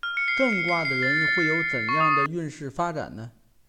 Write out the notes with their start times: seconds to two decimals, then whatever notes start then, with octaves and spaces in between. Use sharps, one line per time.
0.03 F6
0.17 C#7
0.28 C7
0.53 C#7
0.69 C7
0.85 C7
1.03 A6
1.89 C#6
2.00 D#6